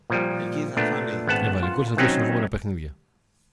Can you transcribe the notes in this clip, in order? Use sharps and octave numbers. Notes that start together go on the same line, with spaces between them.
A#2 F3 G3
A#2 A3 B3 D4
G#1 B3 F#5 A5
F4
D#3 F#3 C4 C#4 D#4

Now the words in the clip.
Εκεί θα φανεί. Έβαλε γκολ σε δύο συνεχόμενα παιχνίδια.